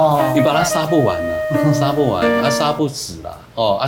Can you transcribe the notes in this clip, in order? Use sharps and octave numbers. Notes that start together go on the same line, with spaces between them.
D#4 D#5
D#5
F5
D#5
D#5
D4
A#3 D5
D5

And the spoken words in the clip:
你把他杀不完呢，杀不完啊，杀不死了哦啊！